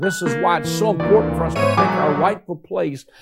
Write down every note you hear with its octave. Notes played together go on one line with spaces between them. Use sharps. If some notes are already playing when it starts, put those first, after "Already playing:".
F#6
A#3
E3
D2 A#2 D5
G#2 B3 C5 C#5 E5 D#7
A#1 F#3 G3 G#4 G#5 D6